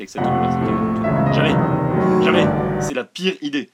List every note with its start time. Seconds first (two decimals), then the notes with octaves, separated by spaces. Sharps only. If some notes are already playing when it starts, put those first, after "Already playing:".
0.17 F2 C3 F3 A3 F#5
0.61 A#1 A2 F3 A3
1.04 E1 D2 C#3 F3 G#3 E5
1.26 D#5
1.47 F#1 E2 C3 D#3
1.90 F#2 D#3 F#3 A3
2.34 A1 G2 D3 F#3 D5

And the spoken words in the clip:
avec cette autre personne qui est à côté de toi. Jamais. Jamais. C'est la pire idée.